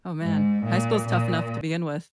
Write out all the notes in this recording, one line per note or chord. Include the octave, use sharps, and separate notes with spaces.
G#2
A#2
A#2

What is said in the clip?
Oh man, high school is tough enough to begin with.